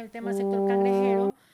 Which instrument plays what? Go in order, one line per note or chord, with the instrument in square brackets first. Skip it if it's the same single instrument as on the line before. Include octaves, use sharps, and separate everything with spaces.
[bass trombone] G3